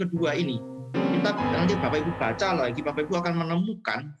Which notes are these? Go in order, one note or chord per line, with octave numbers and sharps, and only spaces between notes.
C3 A#3
D3 F3 G3 A#3 C4 C#4
G#1 F2 B3 G#5 B5 C6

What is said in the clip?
kedua ini, kita nanti Bapak Ibu baca lagi, Bapak Ibu akan menemukan